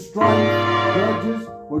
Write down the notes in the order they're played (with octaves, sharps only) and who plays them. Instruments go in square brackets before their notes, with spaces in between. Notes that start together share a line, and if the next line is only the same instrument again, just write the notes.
[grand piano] G#2 B2 [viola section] F4 D5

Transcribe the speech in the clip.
strife, grudges, or